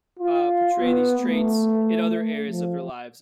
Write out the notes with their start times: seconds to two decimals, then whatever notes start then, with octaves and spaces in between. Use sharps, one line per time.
0.19 F4
0.80 B3
1.22 A3
2.49 F3